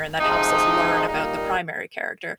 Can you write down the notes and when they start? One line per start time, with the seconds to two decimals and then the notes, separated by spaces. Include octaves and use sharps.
0.19 C3 F3 G#3 D#4
1.07 A#2 G3 A#3 D#4